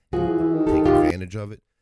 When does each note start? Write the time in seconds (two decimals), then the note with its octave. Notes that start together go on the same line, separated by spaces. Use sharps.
0.13 F3 F#4 G#4
0.27 E3
0.40 E3
0.53 D#3
0.67 G4 A4
0.85 F4 G4